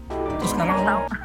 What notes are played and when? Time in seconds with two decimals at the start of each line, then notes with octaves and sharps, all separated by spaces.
0.10 E4 F#4 G4 A4 D#5
0.26 G#1 G2 D#4 D5 D6
0.41 G#3 B3 C5 B5 C6
0.56 D4 C5 G#5 A#5 C6
0.71 A#4 C#5 D#5 G#5 A#5